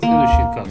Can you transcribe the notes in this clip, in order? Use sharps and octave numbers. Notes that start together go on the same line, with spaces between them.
A#3